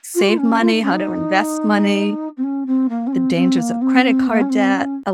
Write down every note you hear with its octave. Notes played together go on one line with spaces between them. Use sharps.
F4
G4
F4
C#4
F4
D#4
C#4
D#4
C4
C#4
C4
A#3
C#4
C4
C4
A#3
C4
C4
A#3
C#4
C4
C#4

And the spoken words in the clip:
save money, how to invest money, the dangers of credit card debt, a